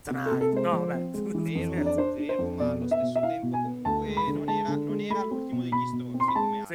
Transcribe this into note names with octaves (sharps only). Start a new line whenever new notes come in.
C3
A4
C3
A4
G#3 C5
F3
C4
G#3
E3
F2
D4
D5
D4 C5
D4
C5
F2
B2 D5
B3
E5
B2
E5
E4 F5
B2
G#5
B3
D2 A5
G#3
B5
D3
G#3 A5
D3
G#3
A3 B5
C4
B2
B2 B5
B2
C4
C6
B5
G#3 A5